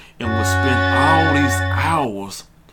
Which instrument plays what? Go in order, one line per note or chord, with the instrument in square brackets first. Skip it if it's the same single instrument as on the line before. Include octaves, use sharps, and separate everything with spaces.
[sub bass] F#2 [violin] C#4 A6 [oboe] F#4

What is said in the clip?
and would spend all these hours